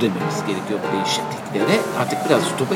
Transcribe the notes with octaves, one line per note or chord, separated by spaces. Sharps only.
D#3 G#3 A#3 G#4
D3 G#3 D4 G4 A#4
F4 G4 G#4 A#4 C#5
D#5 F5 F#5
B2 E3 F3 G#3 C#4 F4